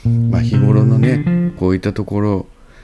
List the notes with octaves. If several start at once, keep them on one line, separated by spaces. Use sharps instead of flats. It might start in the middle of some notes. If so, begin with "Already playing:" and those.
A#2
C3
D3
F3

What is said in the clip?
まあ、日頃のねこういったところ